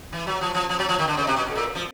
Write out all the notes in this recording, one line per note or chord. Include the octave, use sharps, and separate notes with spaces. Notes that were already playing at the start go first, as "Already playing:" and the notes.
E3
F#3
F3
F3
F3
F#3
F3
D#3
D3
C#3
C3
B2
B2
A#2
F3